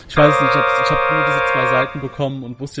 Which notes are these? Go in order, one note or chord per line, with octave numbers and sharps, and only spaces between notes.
A#4 C5 C#5 F5 D6 D#6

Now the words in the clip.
Ich weiß es nicht, ich habe ich hab nur diese zwei Seiten bekommen und wusste